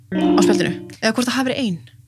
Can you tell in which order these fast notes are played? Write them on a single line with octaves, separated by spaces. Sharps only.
F#3 D#4 D4 F4